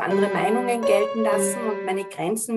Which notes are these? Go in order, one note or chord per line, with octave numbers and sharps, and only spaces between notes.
G3
C#5
G3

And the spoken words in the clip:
andere Meinungen gelten lassen und meine Grenzen